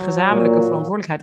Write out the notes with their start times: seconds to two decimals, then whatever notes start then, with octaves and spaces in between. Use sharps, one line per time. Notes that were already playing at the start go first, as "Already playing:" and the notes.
Already playing: F#3
0.31 A#2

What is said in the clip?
gezamenlijke verantwoordelijkheid